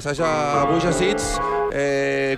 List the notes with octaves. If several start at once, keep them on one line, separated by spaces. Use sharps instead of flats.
F2 B2 B3 F#4 G#4 C6 B6
C#2 E3 A#3 C#4 A4 C#6 D#6
A2 C#4 D4 G4 C5
G#4 B4 F5 C#6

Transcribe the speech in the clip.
Saja Bujasic, eh,